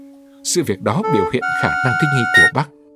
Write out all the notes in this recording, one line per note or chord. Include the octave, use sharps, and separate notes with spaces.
A4
F#5 F6
A#6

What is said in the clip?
Sự việc đó biểu hiện khả năng thích nghi của Bắc,